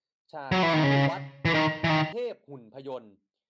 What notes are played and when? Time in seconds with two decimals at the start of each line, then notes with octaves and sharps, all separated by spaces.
0.52 F#3
0.63 E3
0.73 D#3
0.84 C#3
1.45 E3
1.54 D#3
1.84 E3
1.89 D#3